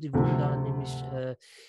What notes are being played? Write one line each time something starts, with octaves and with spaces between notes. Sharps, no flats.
D2 C3 F3 A3